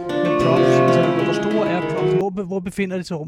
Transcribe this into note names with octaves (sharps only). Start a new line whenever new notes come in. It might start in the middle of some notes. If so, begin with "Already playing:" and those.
Already playing: F3
D4
A3
C3
F3
A3
C#4
E4
G#3
G#3
E4
G#3
D#3
F#3